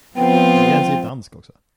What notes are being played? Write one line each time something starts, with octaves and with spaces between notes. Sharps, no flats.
F3 B3 C4 F4 G5